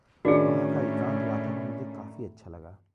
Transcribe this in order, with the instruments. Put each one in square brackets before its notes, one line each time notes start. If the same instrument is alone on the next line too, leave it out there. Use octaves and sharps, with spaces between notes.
[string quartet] A2 [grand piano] D#3 D4 [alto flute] C#4 [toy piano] F#4 G#4